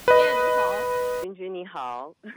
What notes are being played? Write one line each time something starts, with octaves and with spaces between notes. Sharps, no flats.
B4 D#5